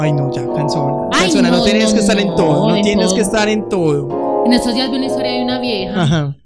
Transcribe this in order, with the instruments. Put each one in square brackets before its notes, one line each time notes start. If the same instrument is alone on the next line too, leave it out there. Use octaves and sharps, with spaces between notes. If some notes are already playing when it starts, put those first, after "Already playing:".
Already playing: [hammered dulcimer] B2 G3 D#4 F4
B2 F#3 A3
C3 E3 G3
B2 G3 D4 E4
A#2 G3
C#3 F3 G#3 D#4 F4
B2 G#3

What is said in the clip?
Ay, no, ya, cansona. Ay, Cansona, no, no, tienes no, que estar en todo. No en tienes todo. que estar en todo. En estos días vi una historia de una vieja Ajá.